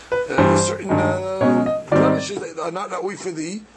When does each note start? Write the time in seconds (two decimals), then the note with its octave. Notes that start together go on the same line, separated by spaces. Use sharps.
0.12 B4
0.38 G2 E3 G3 C5
0.89 G2 D#3 G#3
1.41 B2 G#3 C#4 C#5
1.66 D#5
1.92 G#2 D#3 G3 C4 D5